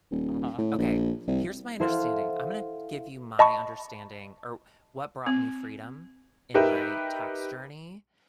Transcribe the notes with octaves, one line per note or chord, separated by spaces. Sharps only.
D#1
A2
A#1
C2
E4 A4 C5 F5 F#5
D#5 A5 B5 C#6
C4
D#4 G4 A#4 B4 E5